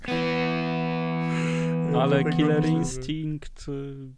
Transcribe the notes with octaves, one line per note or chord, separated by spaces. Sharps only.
E3 B3